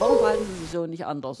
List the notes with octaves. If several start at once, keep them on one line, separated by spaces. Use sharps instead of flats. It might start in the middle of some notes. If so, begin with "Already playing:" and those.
G#4 A#4 B4 C#5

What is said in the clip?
Warum verhalten sie sich so nicht anders?